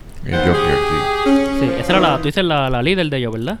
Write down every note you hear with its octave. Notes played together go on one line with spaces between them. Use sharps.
D#2 G3 B3 F4 C5 F#5
G4 G#4
C#4
F3
D#3 E3 B3 C#4 D#4 F4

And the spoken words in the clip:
El junkyard, sí. Sí, esa era la, tú dices la, la líder de ellos, ¿verdad?